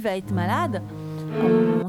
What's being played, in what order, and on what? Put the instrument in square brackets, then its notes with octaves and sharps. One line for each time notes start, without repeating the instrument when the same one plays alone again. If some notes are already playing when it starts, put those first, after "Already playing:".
[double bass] G#2
D#3
[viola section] A3 A#3 A4